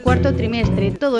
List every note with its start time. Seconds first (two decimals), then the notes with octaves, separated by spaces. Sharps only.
0.07 F2 B2 E3
0.63 A#1 C#3 F3 F#3